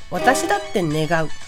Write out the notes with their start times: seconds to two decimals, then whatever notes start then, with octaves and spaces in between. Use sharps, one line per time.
0.16 B3
0.19 D#4
0.21 G4
0.24 G3